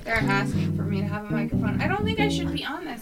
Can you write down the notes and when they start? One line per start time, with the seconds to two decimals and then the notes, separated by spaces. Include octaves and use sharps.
0.21 C#3 G3 A#3 B3
0.53 G2 D#3 F3
1.30 D#3 A#3
1.52 E1 F#2 B2 G3
1.99 A1 F#2
2.17 D#2 E3 C#4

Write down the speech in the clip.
They're asking for me to have a microphone. I don't think I should be on this.